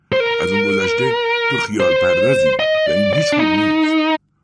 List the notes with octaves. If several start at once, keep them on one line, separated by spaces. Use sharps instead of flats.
C5
A#4
C5
D#5
D5
D5
D4
D#4